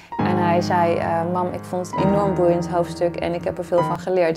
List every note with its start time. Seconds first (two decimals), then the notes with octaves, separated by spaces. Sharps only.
0.12 A#5
0.19 G#2 D#3 G#5
1.93 B5
1.97 E2 D#3 A#5
3.78 D#3 B5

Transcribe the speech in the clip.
En hij zei, mam, ik vond het een enorm boeiend hoofdstuk en ik heb er veel van geleerd.